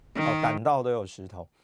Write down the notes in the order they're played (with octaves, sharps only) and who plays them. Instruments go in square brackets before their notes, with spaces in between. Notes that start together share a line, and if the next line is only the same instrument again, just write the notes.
[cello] D#3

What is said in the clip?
哦，胆道都有石头。